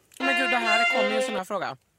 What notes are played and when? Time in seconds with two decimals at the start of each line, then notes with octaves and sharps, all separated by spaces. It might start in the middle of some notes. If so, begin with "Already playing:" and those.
0.20 F4
0.64 F5
0.93 C4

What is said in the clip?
Men gud det här det kommer ju en sån här fråga.